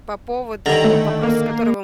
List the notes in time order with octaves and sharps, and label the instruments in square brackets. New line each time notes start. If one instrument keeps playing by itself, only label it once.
[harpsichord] D3 D#3 [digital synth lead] A#5
[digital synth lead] A3
A#3